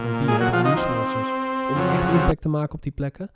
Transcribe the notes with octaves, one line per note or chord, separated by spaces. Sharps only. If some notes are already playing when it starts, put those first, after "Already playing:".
Already playing: A#2
G#3 G#4
F#3 F#4
F3 F4
D#3 D#4
C4
F2 C#3 F#3
C4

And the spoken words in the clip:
Want die hebben de resources om echt impact te maken op die plekken.